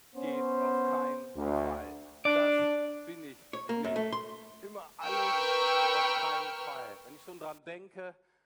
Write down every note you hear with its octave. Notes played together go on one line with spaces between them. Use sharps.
B3 C#4 C5
D2
D4 D5
C#5
A#3
F#2
A3
C6
A#4 B4 G5 C#6 E6 F6